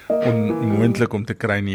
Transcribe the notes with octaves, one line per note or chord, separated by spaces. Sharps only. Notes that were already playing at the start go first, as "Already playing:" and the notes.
A#3 D#5
A#3
E3
G3